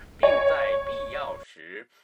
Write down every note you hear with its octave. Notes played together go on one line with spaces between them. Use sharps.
C#5